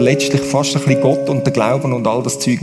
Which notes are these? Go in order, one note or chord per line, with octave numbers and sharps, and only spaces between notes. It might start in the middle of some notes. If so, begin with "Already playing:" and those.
Already playing: G#4 C#5
C#4
C#4
G#4
C#4 C#5
C#4
C#4
E4
C#4
G#4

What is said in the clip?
letztlich fast ein bisschen Gott und den Glauben und all das Zeug